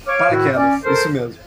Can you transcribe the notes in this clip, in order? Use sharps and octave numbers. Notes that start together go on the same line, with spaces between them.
C#5 F5 D6 F6
A2 D#3 E4 F#4
C#4 D5
A4 A#4 C5